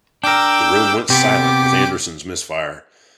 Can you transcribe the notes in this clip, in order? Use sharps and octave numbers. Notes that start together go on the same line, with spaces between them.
D4 A#4 G5 D6 E6
C3 B3 G4 D6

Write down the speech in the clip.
The room went silent with Anderson's misfire.